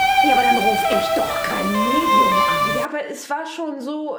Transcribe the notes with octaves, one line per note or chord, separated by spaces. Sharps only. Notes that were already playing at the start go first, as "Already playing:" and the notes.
Already playing: G5
E5
D5
C5
C5
D5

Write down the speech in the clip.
Ja, aber dann ruf ich doch kein Medium an. Ja, aber es war schon so.